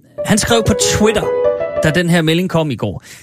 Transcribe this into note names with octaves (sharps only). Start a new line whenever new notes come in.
D5
C#5
B4
G#4
G#4
B4
D5
E5
D5